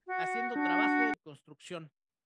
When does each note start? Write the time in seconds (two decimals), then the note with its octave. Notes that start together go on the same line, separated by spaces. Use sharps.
0.07 F#4
0.56 D4 F#4